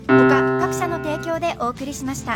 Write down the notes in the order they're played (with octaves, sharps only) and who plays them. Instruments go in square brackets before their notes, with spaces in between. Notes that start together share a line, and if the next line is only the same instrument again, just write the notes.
[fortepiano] C3